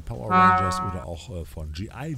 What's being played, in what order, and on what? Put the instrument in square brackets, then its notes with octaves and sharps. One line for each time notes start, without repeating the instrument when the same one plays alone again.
[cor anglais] F#3